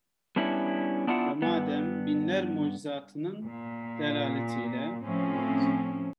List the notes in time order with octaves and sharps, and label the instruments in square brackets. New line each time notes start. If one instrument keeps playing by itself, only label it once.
[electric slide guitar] G3 B3 C#4 D4 E4
B3 D4 E4 F4 F#5
G2 B3
[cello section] A#2
A2 F3 C4 C#4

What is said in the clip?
ve madem binler mucizatının delaletiyle. Evet.